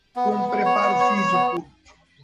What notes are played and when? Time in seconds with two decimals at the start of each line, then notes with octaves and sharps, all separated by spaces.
0.16 B3
0.32 B3
0.49 B3
0.66 C#5
0.83 B3
1.01 C#5
1.17 C#5
1.34 B3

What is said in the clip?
com um preparo físico